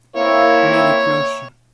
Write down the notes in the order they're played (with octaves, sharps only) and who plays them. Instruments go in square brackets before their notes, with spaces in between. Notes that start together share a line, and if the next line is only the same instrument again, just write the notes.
[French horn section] A#3 C4 E4 [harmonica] C#5